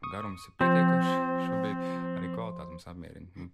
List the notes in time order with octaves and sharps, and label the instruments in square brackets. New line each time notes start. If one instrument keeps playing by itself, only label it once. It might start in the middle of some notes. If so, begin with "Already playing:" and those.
[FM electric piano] C#6 D#6
[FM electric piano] F3 [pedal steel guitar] C4 [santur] C5